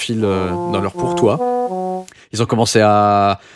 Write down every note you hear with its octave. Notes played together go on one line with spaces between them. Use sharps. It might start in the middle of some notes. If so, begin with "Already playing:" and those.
G2
F3
F3
B3
F#3